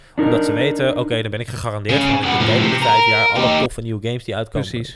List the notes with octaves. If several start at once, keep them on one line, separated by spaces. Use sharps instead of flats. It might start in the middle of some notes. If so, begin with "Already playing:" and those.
D4 D#4 A#4
C#3 C#4
C2 B3
A2 F3
C3
A#4
D#4 G4